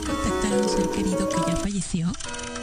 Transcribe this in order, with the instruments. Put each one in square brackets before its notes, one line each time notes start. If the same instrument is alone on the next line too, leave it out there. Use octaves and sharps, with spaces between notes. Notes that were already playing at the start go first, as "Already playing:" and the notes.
Already playing: [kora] G#2
C#4
F#3
[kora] F#3 [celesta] B4
[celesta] A4
[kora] G#2
G#2
[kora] C#4 [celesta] C#5
[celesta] D5
[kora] E4
[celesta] E5